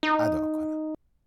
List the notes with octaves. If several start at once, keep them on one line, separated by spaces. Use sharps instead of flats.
D#4